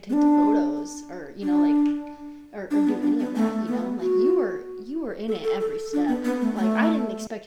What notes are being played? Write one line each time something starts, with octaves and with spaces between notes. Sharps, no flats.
B3
D4
D4
D4
B3
D4
B3
A3
B3
F#4
A4
A4
A4
D4
B3
B3
A3
A3